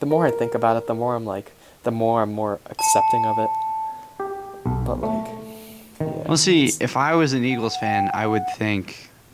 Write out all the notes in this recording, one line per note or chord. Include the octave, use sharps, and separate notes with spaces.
A#4
A5 C#7
G4
B1
A3
D#3
F#5
G5
F#5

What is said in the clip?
The more I think about it, the more I'm like, the more I'm more accepting of it. But like, yeah. Well, see, if I was an Eagles fan, I would think